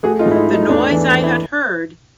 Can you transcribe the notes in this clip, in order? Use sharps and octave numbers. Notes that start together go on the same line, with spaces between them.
A3 F#4 G#4
D#4 F4
G#2
E4
D#4
A3
D#4
D#4
E2 D4
E3
E3
E4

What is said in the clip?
The noise I had heard